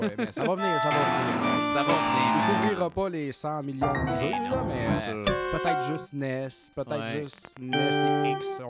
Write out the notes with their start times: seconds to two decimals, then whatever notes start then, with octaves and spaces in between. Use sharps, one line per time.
0.58 E5 A5
0.92 F2 B2
1.43 D4 D6
1.90 A2 A#5
2.39 A5
3.81 B1 G4 F5 D6
3.95 D1 D#2 C3 A#6
4.07 B3 E4 F#5
4.33 G#5
4.50 D1 A1 C5
4.86 C#2 G2 F3
5.27 F#4 C5 D5 G#6
5.67 F#5 F6
7.73 D3 G4 G5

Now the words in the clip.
mais ça va venir, ça va venir. Mais il Ça sera- va venir, Il Megaman. couvrira pas les 100 millions de jeux, non, là, mais euh, peut-être juste NES, peut-être juste NES et X.